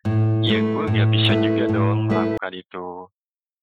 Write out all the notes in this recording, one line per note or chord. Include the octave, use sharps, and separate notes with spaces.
A2
A3 E4 B4
A2
A3 E4 B4
A2
A3 E4 B4